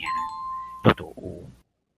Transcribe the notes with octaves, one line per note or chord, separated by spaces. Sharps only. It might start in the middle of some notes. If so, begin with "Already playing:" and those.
C6
A5
C6